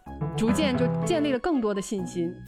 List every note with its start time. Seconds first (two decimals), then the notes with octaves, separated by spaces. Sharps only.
0.21 D3 E3
0.34 D3
0.48 E2 G3
0.61 G3
0.74 C3 E3
1.02 A3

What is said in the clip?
逐渐就建立了更多的信心。